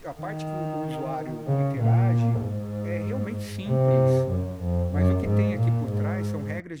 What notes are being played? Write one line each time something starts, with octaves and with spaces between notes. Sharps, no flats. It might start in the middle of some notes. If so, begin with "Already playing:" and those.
D#3
C#3
A#2
G#2
C3
F#2
F2
F#2
G#2
A#2
G#2